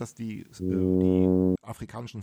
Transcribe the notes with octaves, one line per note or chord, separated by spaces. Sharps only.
F#2